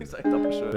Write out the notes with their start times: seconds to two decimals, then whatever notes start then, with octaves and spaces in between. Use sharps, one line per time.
0.24 G#3 D4
0.44 D5